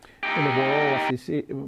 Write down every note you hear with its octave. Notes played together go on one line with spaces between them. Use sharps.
D#4 G4